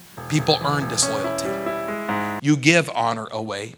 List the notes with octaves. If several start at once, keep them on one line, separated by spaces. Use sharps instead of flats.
E1
E1
E3
E1
C#4
E4
G3
E4
G#3
G#2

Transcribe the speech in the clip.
People earn disloyalty. You give honor away.